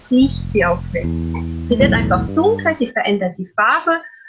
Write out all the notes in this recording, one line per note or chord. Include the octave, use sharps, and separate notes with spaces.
F1
E2
B1 E2 A2
G2